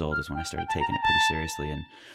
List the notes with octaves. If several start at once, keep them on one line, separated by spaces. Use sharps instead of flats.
F6
G5
G5
A5
A#5
A#5
A5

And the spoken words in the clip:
old is when I started taking it pretty seriously. And